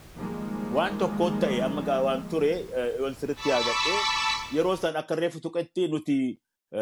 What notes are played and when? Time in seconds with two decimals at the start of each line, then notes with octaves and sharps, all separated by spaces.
0.16 D#3 F3 G3 G#3 A#3
3.35 A5 B5 C#6 D6 E6 B6